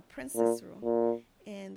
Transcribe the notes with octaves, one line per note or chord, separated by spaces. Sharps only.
A#2
A#2